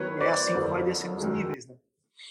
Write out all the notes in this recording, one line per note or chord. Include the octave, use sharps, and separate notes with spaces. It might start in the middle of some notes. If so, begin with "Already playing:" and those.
Already playing: D#3 F#3 B3 E4 B4 C#5
C5 D5
F2 D3 F#3 A#3
F#2 D#3 G#3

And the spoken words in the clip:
E aí assim tu vai descendo os níveis, né?